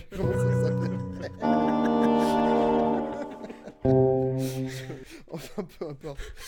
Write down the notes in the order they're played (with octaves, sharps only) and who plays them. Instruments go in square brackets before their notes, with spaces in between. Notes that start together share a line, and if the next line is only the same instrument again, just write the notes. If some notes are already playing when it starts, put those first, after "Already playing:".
[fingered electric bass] F#2 [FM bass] B2 [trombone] B4
[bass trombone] D#2 [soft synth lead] A#3 [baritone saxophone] D4
[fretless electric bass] C3